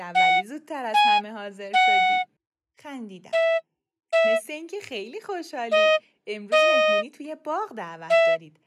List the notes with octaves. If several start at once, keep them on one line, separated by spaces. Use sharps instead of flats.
F#5
G#5
F#5
E5
E5
D#5
D#5
E5